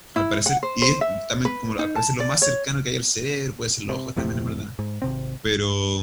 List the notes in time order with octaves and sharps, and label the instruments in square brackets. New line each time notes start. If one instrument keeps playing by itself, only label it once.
[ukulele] E4
F#5
C5
C5
E5
B4
D#4
A5
D5
C#5
[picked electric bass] C3
D1 F2 A2 C3
G#2
G#1 C3 C4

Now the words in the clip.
al parecer, y es también como al parecer lo más cercano que hay al cerebro, puede ser los ojos también, en verdad. Pero